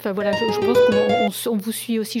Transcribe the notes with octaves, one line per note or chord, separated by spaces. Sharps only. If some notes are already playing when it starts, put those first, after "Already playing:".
D#5
A#5
G#4
G4
B4
C#5
F5